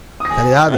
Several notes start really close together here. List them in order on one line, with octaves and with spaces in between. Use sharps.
D#6 A#6 G#5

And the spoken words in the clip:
Tá ligado?